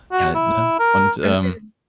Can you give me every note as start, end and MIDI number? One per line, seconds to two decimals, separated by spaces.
0.12 0.30 66
0.35 0.78 64
0.79 1.11 70